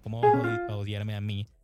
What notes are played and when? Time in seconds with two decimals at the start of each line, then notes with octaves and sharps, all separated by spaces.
0.23 G#4
0.33 C#4
0.44 F4